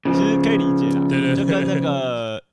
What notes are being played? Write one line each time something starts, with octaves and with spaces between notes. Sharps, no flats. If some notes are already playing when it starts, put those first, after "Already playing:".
C#3 F3